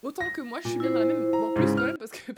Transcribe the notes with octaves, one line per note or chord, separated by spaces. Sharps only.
A#6
A#2
E4 C5
A#5
G#2 C#3
F6